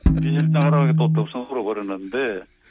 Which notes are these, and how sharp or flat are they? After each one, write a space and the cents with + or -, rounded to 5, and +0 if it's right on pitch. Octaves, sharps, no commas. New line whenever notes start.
D#3 +35 C4 +0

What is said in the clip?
비실장 하라고 또 덥석 물어버렸는데